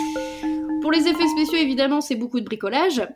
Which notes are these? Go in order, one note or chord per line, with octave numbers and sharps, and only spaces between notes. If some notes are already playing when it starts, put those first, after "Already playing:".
Already playing: D#4 A5
C5
D#4
D#4
D#4
C6
D#4 A#5
A#4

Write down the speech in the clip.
Pour les effets spéciaux, évidemment, c'est beaucoup de bricolage.